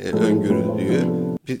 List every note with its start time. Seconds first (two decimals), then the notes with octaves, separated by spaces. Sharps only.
0.13 A2 F3 G#3 A4
0.50 A2 F3 G#3 B4
0.69 C5
0.88 C3 F3 B3 D4 B4
1.07 A4